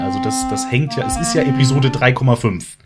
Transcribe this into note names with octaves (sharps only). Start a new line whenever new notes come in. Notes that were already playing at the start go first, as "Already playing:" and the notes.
Already playing: C4
A#3
C4
A#3
C4
D4